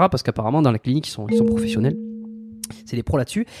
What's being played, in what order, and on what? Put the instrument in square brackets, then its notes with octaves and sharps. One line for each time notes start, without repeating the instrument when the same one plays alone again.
[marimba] A3 A#4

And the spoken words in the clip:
Parce qu'apparemment dans la clinique ils sont professionnels. C'est des pros là-dessus.